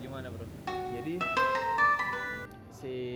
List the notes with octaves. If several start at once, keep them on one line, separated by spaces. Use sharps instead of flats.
F#4
E5
C5
A#5
D5
B5
B4